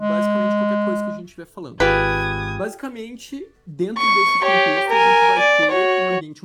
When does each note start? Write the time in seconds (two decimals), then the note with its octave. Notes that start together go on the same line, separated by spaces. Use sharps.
0.01 G#3
1.80 G#1 F4 G4 G#4 B4 D#6 G#6
3.98 C#6
4.43 G4 C#5
4.88 A#4 G#5
5.38 D5
5.71 F#4 C#5